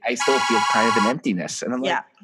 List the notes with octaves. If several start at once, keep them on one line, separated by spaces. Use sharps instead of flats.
G#5 B5 C#6 F6